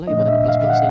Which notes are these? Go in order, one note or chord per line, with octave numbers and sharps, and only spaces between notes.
A#2 F3 A3 D4 D#5
E5
F5
F#5